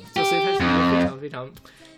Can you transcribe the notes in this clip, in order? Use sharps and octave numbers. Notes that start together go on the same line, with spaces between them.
G4
F2